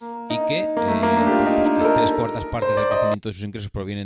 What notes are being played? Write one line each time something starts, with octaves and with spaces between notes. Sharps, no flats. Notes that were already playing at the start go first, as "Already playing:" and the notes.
Already playing: A#3
D#4
A#3
A3
A#3
D4
G4
F4
D#4
D#4
A4
A#4
C5
D5
D#5